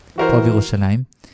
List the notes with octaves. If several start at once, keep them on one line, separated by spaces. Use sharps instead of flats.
E3 F#4 A#4 C5